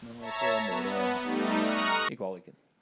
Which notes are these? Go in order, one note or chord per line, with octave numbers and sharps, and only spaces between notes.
C#5 E5 A5 A#5
B3
G3 A3 D#4
A#5 C#6 D#6 F6 F#6 A#6